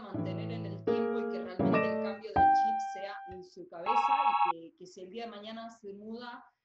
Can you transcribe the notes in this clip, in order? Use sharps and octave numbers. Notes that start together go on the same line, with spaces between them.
A2 E3
A#3 G#4 A#4
A2 C#3 E3 F#3 G3 A#3
A3 D5 D#5 D6 A#6 E7
G5
G#5 A#5 C#6 E6